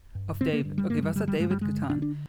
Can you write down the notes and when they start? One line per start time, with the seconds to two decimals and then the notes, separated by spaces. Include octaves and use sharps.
0.15 G2
0.41 D3 C4
0.53 A#3
0.65 G2
0.78 G3
0.90 G2 A#3
0.98 G#3
1.02 G3
1.15 D3 G3
1.28 G3
1.39 G2 G#3
1.50 G3
1.61 D3 G#3
1.90 D3 D4
2.02 D4